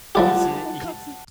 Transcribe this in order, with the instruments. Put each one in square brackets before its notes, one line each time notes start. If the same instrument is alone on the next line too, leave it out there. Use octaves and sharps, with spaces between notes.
[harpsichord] F3 G3 G4 [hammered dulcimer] F#5 A5